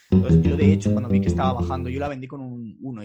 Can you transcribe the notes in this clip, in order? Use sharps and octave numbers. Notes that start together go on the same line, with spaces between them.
F#2
E2
F2
G2
G#2
G2
F2
F#2
F2